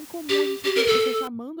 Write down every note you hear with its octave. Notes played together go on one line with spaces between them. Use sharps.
G4
G4
A#4
A4